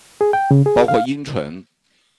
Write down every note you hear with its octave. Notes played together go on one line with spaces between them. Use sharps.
G#4
G5
C#3
G#4
F5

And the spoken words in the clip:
包括阴唇、